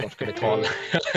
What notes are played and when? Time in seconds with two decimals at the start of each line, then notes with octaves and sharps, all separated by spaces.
0.25 E4
0.35 F4
0.45 B2 A3 C4 G4